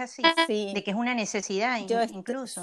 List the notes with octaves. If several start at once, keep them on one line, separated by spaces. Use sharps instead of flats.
E4
E4